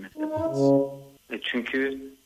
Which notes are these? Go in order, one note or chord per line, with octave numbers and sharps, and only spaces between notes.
D#4
D#4
E4
C#3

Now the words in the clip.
mesela. Evet. E, çünkü